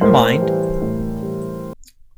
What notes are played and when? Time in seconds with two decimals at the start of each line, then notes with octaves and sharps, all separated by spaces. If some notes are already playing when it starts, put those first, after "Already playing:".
0.01 A2 A#4 C5
0.41 E3 G3
0.82 A2
1.21 E3 G3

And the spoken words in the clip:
in mind.